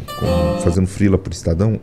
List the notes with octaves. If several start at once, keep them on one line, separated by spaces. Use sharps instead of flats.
D5
G2 F3 C4